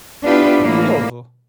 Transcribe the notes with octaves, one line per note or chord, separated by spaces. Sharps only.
B3 D4 E4 F4 G4 B4
A2 E3 A#3